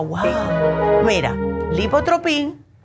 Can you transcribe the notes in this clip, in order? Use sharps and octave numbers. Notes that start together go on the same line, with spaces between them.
C#2 D#5
C#5
E3
B4
C#3 A#4
C#2 G#4
D#2 A#4
G3
C#3
D#2
E2 B4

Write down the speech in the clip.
wow. Mira, lipotropín